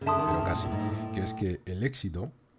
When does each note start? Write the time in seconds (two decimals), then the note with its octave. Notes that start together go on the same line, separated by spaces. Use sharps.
0.01 C#3
0.06 D3 E5 A5 C6 D#6
0.19 D#3
0.30 C#3
0.42 A2
0.55 A#2
0.63 A2
0.72 G#2
0.80 A2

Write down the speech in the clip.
pero casi, que es que el éxito